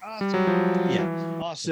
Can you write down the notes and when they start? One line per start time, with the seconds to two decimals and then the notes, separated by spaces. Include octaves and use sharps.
0.21 G3
0.34 F#3
0.47 F3
0.99 E3